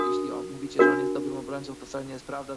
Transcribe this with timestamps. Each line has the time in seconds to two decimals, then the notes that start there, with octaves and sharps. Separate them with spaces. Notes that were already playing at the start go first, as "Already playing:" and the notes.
Already playing: D4 F#4 A#4 D#6
0.79 D4 F#4 A#4